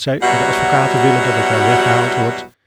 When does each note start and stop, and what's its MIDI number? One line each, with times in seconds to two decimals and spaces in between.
0.22 2.41 47
0.22 2.41 54
0.22 2.41 55
0.22 2.41 64
0.22 2.41 66
0.22 2.41 78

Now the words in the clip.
Zij, de advocaten willen dat het daar weggehaald wordt